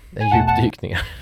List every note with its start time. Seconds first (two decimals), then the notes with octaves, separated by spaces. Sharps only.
0.21 G#5
0.31 E2 B2 A3 F#5 A5
0.47 F#5 A5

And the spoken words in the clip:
än djupdykningar.